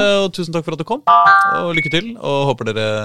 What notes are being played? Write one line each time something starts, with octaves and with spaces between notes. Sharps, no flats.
F5 A5 B5 D6 E6
G5 D6 F6 G6
C#7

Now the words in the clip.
Eh, Og tusen takk for at du kom. Og lykke til, og håper dere